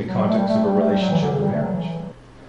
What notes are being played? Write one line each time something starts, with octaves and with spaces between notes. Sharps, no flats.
F#3
G3
A3
G3
A3
G3
A3
G3
F#3
E3
D3
C#3
G3
A3
F#3
E3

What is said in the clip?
in the context of a relationship or marriage.